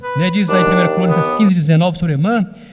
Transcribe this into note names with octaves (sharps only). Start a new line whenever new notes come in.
B4
D#2 D4
B3